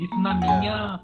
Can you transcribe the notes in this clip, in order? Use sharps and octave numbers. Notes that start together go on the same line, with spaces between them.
A#3
E2
F#5
G#2 G#5